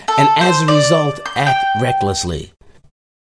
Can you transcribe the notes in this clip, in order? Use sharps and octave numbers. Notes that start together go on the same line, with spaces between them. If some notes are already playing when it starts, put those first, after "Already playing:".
A4
C5
D5
G6
G5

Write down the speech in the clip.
and as a result act recklessly.